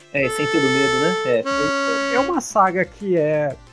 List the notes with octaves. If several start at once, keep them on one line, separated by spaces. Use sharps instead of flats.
A4
C#4